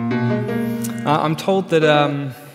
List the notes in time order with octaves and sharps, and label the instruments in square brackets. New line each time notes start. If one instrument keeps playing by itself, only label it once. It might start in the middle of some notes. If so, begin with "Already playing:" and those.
Already playing: [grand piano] A#2
B2
G#3
A#3
B3
D#4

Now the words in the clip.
Uh, I'm told that um,